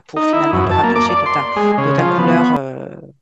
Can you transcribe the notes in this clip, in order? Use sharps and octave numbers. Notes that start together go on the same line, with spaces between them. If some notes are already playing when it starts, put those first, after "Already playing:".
D#4
E4
F#2
A5
A#3
D6
D5
C6
G#3
C#3
F3
B3